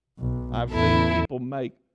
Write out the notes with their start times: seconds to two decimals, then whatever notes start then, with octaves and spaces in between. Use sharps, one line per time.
0.19 B1
0.71 A1 E2 E4 A4